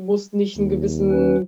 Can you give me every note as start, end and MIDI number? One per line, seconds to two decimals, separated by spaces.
0.57 1.37 39
1.11 1.36 61
1.11 1.36 71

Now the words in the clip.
musst nicht einen gewissen